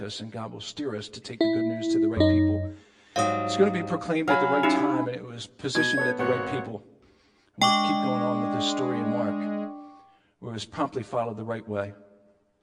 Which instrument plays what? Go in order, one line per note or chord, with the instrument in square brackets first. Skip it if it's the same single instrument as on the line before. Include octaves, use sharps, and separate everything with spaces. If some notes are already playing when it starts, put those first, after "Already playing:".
[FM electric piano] E4
F#2 D#4
[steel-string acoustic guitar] G#2 F#3 G3 [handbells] F5 D#6
[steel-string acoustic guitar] F#3 [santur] F5 G#5 B5
[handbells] C#4 D#4 G4 [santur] E4
[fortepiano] B2 [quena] G#6
[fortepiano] B3 A4 C#5
[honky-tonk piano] G#1 F#4 F#5 [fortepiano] B3 [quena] C#5
[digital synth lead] G#3 [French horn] D4 [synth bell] G5 C#6 D6